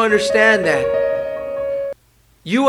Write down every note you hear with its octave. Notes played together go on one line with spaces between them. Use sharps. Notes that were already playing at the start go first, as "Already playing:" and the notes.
C#5
D#5
C#5
A#4
C#5
C#5
D#5
D#5
C#5
C#5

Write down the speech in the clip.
understand that you